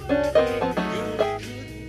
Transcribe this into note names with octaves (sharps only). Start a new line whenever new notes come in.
C#4 D4
B3 C4 A#4 D#5
F3 B3 C4
F#3 A3 D#4
G#4 E5 G5